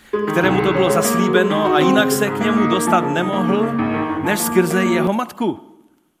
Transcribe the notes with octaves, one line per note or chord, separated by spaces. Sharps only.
G#3
D#3
C2
G#3
C#4
G#3
A#3
F#3
G#3
D#3
F#4
C4
C#3
G#3
G#2
A#3
D#4
A#3
F3
C#3
D#4
A#3
C#3
A#3
G#1
D#3
F#1
F3
A#3
F#3
A#3
F#3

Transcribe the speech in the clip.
kterému to bylo zaslíbeno a jinak se k němu dostat nemohl, než skrze jeho matku.